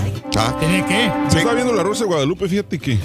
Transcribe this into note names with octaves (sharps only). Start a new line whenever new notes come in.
C4 D4